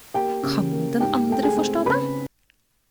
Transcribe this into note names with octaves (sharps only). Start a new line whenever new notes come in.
A#3 G4 G5
C#3
A#3
G#2 G4 G5
A3 G5
G#4 G#5
C4
C#3 B4 B5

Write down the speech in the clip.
kan den andre forstå meg?